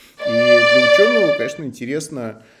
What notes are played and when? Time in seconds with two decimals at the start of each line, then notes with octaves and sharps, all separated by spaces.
0.22 D5